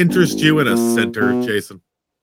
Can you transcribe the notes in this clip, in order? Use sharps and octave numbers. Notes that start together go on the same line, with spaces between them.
G1
G#1
A#2
B2